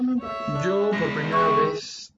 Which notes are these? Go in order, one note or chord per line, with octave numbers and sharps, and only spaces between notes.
C#5 E5
D4
E2 G#3 C#4 A#6
G4 G#4 B4 E5 C#6